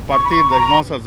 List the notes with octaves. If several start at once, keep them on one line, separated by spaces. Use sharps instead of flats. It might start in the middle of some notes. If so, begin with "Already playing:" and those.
C#6
B5
C#6
A#5